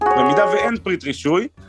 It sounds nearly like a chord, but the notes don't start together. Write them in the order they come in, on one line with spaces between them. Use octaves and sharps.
G#4 F#4 C#5